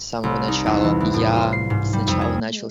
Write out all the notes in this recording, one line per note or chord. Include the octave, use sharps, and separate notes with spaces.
C2
D#4
E2
E3
E3
A2
F4
C7
G#2
G3
F2
G#4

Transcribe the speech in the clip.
с самого начала. Я сначала mm-hmm. начал